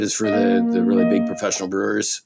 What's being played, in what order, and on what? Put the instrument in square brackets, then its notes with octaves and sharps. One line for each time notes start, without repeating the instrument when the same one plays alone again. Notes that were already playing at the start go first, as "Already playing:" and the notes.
[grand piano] D#5
[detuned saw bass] A#3 [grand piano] F5
[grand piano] D#5